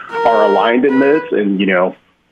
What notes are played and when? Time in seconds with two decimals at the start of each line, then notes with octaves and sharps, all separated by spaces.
0.11 A#4
0.89 B4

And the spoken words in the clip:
are aligned in this, and you know,